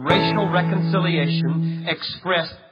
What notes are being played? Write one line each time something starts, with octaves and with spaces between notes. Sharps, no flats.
E3 C#4 A4